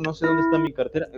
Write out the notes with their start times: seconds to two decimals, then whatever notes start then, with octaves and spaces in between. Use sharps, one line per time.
0.24 E4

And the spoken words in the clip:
No sé dónde está mi cartera.